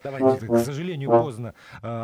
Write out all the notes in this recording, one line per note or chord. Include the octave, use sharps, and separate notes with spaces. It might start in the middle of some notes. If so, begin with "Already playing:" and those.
C3
A#2
A#2